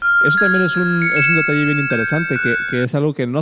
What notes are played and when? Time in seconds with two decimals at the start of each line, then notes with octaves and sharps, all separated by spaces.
0.02 F6
0.37 G#6
0.75 G#6
1.02 C#7
1.16 E7
1.90 G6
2.36 F#6